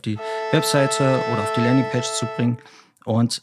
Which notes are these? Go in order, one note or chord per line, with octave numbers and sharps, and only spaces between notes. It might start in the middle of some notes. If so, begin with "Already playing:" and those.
A4 E5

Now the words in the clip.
die Webseite oder auf die Landingpage zu bringen. Und